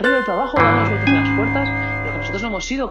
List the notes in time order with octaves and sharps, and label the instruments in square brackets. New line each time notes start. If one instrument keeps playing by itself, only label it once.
[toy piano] B4 [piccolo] C6 [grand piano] F#6 A6
[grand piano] G#1 [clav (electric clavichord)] D3 E3 [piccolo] C7
[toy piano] C#4 [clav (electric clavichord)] G#5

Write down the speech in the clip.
arriba y para abajo, dando los golpes en las puertas. Y yo, que nosotros no hemos ido,